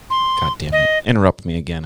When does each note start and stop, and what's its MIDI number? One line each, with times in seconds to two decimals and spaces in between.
0.10 0.52 84
0.72 0.98 75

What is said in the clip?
God damn it! Interrupt me again.